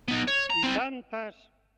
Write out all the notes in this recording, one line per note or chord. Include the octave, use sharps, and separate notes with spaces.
B3 D#4
C#5
A#5
C4 E4